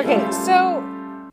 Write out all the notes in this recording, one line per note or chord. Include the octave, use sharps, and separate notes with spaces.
G3 A3 C#4 F4 G4 A4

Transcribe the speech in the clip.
okay, so